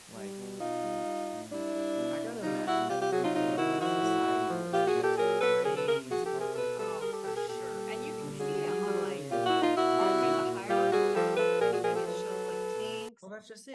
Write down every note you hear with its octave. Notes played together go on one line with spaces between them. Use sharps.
G3
B2
B2 D#4 F4
G3
G3
A2
G3 D4 E4
G3
B2
B2
G3 D#4 F4
G3 E4 F#4
C3 F4 G4
F4 G4
F#3 F#4 G#4
D#4 F4
C3 D#4 F4
D#3 E4 F#4
F3 E4 F#4
A2
A2
F3
A#2 F4 G4
F#4 G#4
A#2
G4 A4
F#3 G#4 A#4
F#3 A4 B4
C3 G#4 A#4
A4 B4
C3 G#4 A#4
F3 F#4 G#4
G4 A4
C3
G#4 A#4
B2 A4 B4
G3 A4 B4
G3 G#4 A#4
G4 A4
B2 G4 A4
G#4 A#4
A#2 G4 A4
G3
A#2
G3
C#3 F#4 G#4
G3
G3
C#3
A#2 F4 G4
E4 F#4
A#2
D#4 F4
A#2 E4 F#4
G3
A#2
A#2
G3 F4 G4
G3 F#4 G#4
F3 G4 A4
F3 A4 B4
A#2 G#4 A#4
F#4 G#4
F3 G#4 A#4
G4 A4
F#3 A4 B4
F#3
F#3
B2